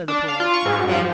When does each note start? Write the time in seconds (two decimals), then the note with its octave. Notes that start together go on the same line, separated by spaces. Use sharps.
0.08 D4
0.28 F5
0.40 F4
0.54 C#6
0.65 G#2
0.78 F#2
0.92 F3